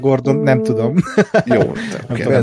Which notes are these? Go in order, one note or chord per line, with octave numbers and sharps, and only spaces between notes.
A3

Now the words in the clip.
Gordon, nem tudom. Jó, de, okay, nem Batgirl.